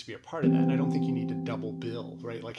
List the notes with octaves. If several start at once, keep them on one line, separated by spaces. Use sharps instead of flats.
E3 G3 B3 C4 G4